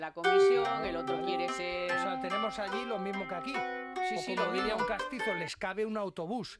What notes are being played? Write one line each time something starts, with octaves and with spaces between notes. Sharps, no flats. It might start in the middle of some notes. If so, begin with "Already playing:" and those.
G4 F#5
C4
G4
C4
C4 A5
C4 D5
B4
G4 C5
C4
F#4 B4
F#4
D4 B4
A4
D4 B4
C5
A4 C5